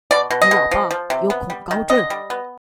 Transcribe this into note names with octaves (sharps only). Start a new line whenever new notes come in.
B2 D5
B2
D#5
B2
F3
F3
C3
B3
G3
D#3
D3 D#5
G3
B3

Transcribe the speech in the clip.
：“你老爸有恐高症。”